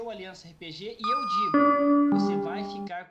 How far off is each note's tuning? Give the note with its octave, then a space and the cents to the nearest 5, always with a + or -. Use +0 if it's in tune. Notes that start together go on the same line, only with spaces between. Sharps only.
D#6 -30
D4 -35
G3 +30